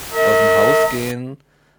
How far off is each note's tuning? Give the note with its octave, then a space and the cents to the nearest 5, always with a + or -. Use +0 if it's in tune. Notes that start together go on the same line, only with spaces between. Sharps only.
A#4 -35 E5 -45